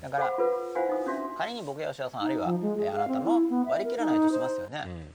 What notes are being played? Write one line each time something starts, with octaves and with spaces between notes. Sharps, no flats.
A4 C5 F5 F#5 B5
F4 A4 B4 F#5
E4 F4 C5 F5 F#5 G#5
D#4 D#6
C#4 D4 F#4 E5
D#4
F3
G#3
G#4
F5
C4
E4
B3
E5
A#4
D#4
C5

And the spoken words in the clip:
だから仮に僕や吉田さんあるいは、えーあなたも割り切らないとしますよね、